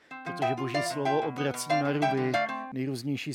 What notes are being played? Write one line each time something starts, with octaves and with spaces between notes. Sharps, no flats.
C4
F3
B3 E5 G5
F4
E3 D5 F5
C3
F4 E5 G5
B2
B3
B2
C4 D5 F5
D3
G3 E5 G5
D3
A3 D5 F5
C4